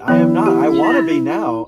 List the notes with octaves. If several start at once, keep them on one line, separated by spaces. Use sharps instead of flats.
D#3 F3 B3 E4
G4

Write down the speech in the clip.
I am not. I want to be now.